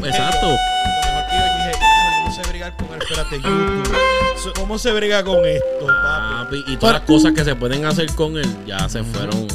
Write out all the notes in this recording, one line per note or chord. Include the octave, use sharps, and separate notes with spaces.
F#5
F#5
A5
G3
C5
C5
F6
D#4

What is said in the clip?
Exacto. Lo mejor que yo dije, claro, yo no sé bregar con el, espérate, YouTube. ¿Cómo se brega con esto, papi? Papi, y todas las cosas que se pueden hacer con él ya se fueron.